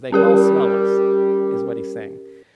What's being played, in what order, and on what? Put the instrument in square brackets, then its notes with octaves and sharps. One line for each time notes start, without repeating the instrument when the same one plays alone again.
[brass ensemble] G3 [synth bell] C#4 G4 A#4